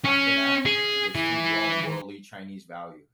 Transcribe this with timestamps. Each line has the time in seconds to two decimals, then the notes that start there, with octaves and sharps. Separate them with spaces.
0.04 C#4
0.66 G#4
1.15 E3